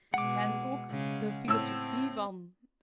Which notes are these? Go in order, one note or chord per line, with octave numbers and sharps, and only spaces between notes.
B2 G#3 F#5 D6
C#3 G#3
A2 C4 E6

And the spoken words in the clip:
En ook de filosofie van